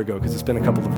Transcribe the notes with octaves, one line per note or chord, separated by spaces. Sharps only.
D#2 A#2
B2 D3 E3 F#3 A3 A#3